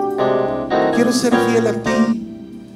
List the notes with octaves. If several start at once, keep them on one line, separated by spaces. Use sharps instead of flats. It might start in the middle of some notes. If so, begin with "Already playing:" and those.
C3 G#3 D4
A2 D#3 F#3 C4 D#4 F#4
C2 G#5
A#2 B3 C#4 C#5 F5 G5
D2 C5 A#5 D6